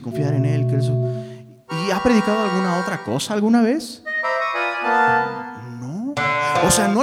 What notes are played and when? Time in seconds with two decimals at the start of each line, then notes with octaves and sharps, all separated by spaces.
0.13 B2 A3
1.69 G4 B4 A#5 C#6 F6
4.06 D#5
4.23 C5 E5 A#5 B5 D6
4.40 C#6 D#6
4.54 F4 B4 D5 G#5 D#6
4.83 A#3 B3 A5
6.17 D3
6.55 F3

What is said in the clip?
confiar en Él. Que eso... ¿Y ha predicado alguna otra cosa alguna vez? Em, no. O sea, ¿no